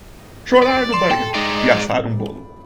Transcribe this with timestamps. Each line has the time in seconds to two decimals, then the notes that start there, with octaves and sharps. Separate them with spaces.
0.62 D5
0.92 C6 E7
1.11 A4 G5
1.34 G#3 D#4 D5 D#5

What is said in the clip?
Chorar no banho e assar um bolo.